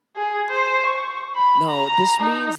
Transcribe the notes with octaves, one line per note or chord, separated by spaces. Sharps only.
G#4
C5
C#6
B5
A#5
D#4